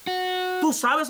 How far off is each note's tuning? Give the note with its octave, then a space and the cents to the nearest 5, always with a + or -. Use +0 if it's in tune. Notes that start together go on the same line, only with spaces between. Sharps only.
F#4 -15